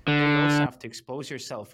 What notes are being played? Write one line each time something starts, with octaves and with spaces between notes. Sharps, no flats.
D3